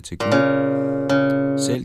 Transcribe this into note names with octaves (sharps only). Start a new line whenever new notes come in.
A#2
C#3
C#3